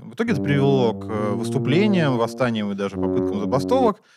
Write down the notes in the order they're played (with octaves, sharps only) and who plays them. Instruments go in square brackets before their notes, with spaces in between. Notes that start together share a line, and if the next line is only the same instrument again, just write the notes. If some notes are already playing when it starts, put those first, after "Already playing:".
[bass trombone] G2
A#2
F#2
F#2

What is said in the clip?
В итоге это привело к выступлениям, восстаниям и даже попыткам забастовок,